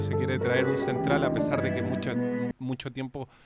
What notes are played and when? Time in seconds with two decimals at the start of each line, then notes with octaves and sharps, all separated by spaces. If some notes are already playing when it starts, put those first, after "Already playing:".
Already playing: G2 D3 F3 G#4 A4
0.13 A4
0.41 B2 G#3 C#4 F#4 A#4 B4
0.54 A4
0.68 G#4
0.82 G4
0.96 D2 C#3 E3 G#3 G4
1.10 F4
1.23 D#4
1.38 D4
1.52 G2 E3 G3 B3 D#4 E4
2.07 B2 G#3 B3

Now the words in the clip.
se quiere traer un central a pesar de que mucho, mucho tiempo